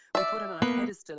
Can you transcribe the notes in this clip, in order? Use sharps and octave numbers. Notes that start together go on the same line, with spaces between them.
D5 E5
A#3 B3 B4